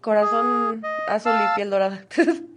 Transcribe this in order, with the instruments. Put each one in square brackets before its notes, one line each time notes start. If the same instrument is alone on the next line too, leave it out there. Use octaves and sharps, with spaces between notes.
[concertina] G#4
D#5
F5 A5 E6